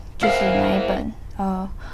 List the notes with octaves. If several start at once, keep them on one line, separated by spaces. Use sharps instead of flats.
E4 G#4 A#4 C5 F5 F#5 C7